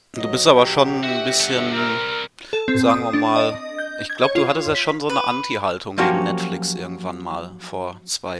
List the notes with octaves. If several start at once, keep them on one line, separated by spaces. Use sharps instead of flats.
B1 F#3 D#5
G4
G1 F#4 E5
A3 F#5
G3 C4 A#4
A4
C4
D#6
D4
D#5
G6
G#6
C#5
F4
B6
B4
F3 F#3 A#3 C#4 F#4 G4